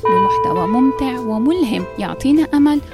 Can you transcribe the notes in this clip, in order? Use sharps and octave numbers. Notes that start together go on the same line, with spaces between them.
A4 B5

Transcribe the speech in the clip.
بمحتوى ممتع وملهم. يعطينا أمل